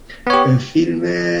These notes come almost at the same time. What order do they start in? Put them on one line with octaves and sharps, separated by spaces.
B3 C#5 G4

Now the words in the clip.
فیلم